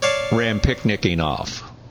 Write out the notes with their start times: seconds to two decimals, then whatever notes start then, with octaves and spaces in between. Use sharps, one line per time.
0.02 C#5 D5 F5 A5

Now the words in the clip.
ran picnicking off.